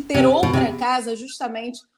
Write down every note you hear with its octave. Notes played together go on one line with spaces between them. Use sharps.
C3
B2
C3